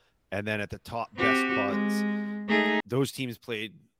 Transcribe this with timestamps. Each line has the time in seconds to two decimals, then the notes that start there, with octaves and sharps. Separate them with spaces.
1.17 C4 F#4 G4
1.68 G#3
2.48 A3 D#4 G#4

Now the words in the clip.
and then at the top, Best Buds. Those teams played.